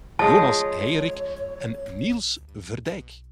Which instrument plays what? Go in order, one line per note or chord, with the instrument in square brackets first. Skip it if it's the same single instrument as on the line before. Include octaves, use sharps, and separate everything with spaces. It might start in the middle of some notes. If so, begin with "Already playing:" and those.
[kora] F3 G#3 [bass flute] C#5 [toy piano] A5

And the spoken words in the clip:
Jonas Heijerik en Niels Verdijk.